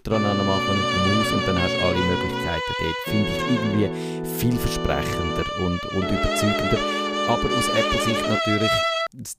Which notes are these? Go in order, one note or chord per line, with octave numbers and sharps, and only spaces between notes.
B2 A3 C#4 F#4 D5
C#5
B4
B4
E3 B3 F#4 A4 C#5
D5
G#3 D4 F#4 A4 E5
D5
D5
D5
E5
E5